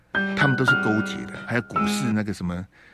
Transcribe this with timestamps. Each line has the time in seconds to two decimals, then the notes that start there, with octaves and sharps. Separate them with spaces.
0.14 G3 G6
0.41 F#6
0.68 G3 F6
1.75 G#3 E6